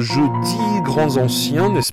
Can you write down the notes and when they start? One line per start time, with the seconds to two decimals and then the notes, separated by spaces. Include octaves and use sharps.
0.10 F3 A#5
0.27 A#2
0.34 B5
0.42 F3
0.59 F3 A#5
0.77 A#2
0.93 F3
1.10 B2
1.26 B2
1.44 B2
1.59 B2 A#5